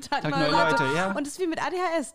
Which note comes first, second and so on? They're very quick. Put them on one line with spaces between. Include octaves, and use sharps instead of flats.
D6 F6 A#5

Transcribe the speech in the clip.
Tag, Tag neue, Leute. Leute, ja. Und das ist wie mit ADHS.